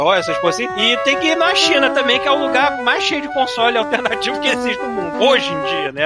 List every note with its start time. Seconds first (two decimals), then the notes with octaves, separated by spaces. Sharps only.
0.12 E5
0.28 C#5
0.44 F#4
0.61 F#4
0.78 E5
0.95 C#5
1.12 F#4
1.28 C#5
1.45 G4
1.62 E4
1.78 C#4
1.96 C#5
2.12 G4
2.29 E4
2.45 C#4
2.62 F#5
2.78 B4
2.95 G4
3.11 D4
3.29 F#5
3.45 B4
3.62 G4
3.79 D4
3.96 B4
4.12 G4
4.29 D4
4.46 B3
4.63 B4
4.79 G4
4.96 D4
5.13 B3
5.29 C#4
5.46 C#5
5.63 G4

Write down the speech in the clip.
essas coisas assim. E tem que ir na China também, que é o lugar mais cheio de console alternativo que existe no mundo. Hoje em dia, né?